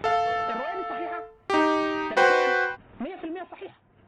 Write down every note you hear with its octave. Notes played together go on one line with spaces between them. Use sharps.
A4 F5
D#4 G4
F#4 B4 C5 G5